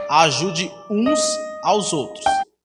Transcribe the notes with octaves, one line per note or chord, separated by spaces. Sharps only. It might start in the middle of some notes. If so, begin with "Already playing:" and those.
Already playing: D5
D#5
G5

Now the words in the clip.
ajude uns aos outros.